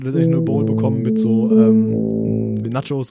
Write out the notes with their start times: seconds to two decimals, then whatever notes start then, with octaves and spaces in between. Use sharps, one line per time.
0.14 E3
0.47 A2
1.03 A3
1.50 A3
1.89 A1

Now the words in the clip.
letztendlich eine Bowl bekommen mit so, ähm, Nachos